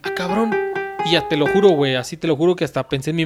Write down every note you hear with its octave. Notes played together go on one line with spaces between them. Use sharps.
G4
G#4
G4
G4
G#4
G4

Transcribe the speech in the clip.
ah, cabrón. Y ya te lo juro, güey, así te lo juro que hasta pensé en mi